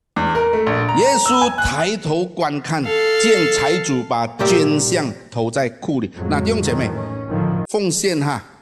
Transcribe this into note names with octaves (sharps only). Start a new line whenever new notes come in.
E2
A#4
A3
A#1
A#5
A#5
E6
G#5
F#6
A4 F5
C2 A#2 G3 G4 A#4 E5
F2 A2 F#3 G#3
A2 D#3 E3 F#3
C#4
F#1 A2 D3 D#3 F3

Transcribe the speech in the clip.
耶稣抬头观看，见财主把捐项投在库里。那弟兄姐妹，奉献哈，